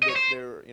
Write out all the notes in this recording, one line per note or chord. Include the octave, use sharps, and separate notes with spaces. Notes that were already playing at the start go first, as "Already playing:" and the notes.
D#5
C#5
C5